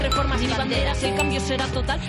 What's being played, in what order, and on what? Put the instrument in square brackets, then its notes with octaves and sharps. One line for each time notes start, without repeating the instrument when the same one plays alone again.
[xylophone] E6
[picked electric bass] C#2 F#2 B2 [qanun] G#4 A4 A#5
[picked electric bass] B1 G2 F#3
[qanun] G3 C#5
[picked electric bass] D#2 [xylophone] E7